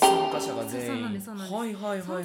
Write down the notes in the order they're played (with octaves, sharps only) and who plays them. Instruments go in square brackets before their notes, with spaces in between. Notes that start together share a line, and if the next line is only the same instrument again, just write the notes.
[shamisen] C#3 G4 A#5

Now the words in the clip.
参加者が全員。そうなんですそうなんです、はいはいはいはい。